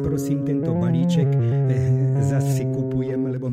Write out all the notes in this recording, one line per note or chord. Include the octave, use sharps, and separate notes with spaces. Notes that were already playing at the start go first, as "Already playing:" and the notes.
Already playing: C#3
E3
F3
E3
F3
E3
C3
C#3
A#2
C#3
C3
C#3
C3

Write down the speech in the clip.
prosím tento balíček e, zase kupujem, lebo